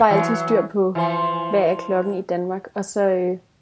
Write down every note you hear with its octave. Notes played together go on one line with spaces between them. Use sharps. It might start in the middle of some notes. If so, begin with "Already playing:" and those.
E3 F#3
E3 F3 C5